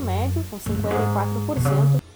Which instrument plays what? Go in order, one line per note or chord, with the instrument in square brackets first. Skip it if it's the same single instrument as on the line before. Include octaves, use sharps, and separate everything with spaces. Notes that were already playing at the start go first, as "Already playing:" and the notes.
Already playing: [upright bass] F#2
A2
G#2
F#2
G#2
B2
C#3